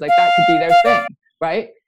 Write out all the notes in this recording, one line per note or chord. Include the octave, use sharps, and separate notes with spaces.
F5
F5
D5